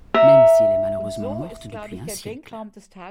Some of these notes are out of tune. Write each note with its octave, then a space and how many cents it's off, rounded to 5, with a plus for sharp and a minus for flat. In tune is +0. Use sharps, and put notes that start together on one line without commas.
E5 -5 A#5 +0